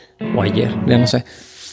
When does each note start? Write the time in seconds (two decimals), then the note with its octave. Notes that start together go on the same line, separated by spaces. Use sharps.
0.21 F3 A3
0.39 F#3 A3
0.53 F#3 G#3
0.68 F#2 A2
0.93 E4 D#5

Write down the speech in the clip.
o ayer, ya no sé.